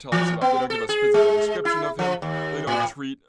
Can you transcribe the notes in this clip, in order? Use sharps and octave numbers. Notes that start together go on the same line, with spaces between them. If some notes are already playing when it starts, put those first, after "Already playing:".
E3
B3
A4
G#4
G#3
E4
F3
D#2
A2